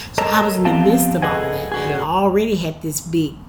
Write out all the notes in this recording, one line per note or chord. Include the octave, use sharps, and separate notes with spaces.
A4 A#4 C#5 D#5 A5 A#5
F3 B3 C4 G4 F5 A5
G#4 A4 B4 D#5 F#5 G#5
D3 F#4 G#4